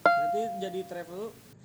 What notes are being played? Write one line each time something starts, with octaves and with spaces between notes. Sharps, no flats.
F5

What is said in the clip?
Berarti jadi travel